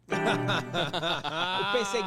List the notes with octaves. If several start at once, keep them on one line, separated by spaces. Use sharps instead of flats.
E3 G3 D4 G4
B2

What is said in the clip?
o PC Gamer.